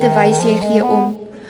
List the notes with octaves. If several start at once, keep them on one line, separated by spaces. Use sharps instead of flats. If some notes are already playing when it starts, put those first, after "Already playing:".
Already playing: D#3
D#3
F3
G#3
B3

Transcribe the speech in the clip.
te wys jy gee om.